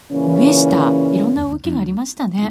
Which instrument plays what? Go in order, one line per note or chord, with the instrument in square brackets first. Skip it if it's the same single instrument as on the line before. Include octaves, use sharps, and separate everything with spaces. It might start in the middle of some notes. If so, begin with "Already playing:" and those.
[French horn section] A#2 C#3 E3 C#4